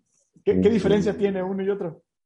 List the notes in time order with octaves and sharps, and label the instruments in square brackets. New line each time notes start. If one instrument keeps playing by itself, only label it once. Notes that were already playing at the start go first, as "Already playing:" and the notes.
[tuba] F#2
E2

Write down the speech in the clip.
¿Qué, qué diferencia tiene uno y otro?